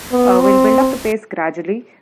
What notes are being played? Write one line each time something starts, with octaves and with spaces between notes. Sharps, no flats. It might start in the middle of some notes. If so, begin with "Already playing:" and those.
B3
C4